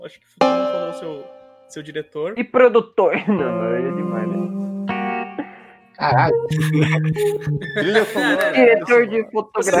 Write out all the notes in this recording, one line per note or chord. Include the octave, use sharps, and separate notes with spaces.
C4 D5 G#5
F3 C#5
G3
A#3 F#4 G4
C3
A#4
D#3
G#4
D3
A6
D4
D#5